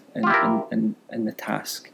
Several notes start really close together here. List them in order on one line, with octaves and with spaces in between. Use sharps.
F4 G4 E4 A#4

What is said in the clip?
in, in, in, in the task?